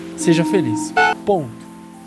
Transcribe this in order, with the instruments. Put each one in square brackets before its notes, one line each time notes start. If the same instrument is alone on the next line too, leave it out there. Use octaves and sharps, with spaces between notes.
[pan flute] D#4
[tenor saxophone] A4 [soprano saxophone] F#5 [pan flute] G#5